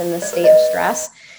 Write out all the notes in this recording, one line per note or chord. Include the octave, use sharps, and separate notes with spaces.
D5
B4
D#5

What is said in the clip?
in the state of stress.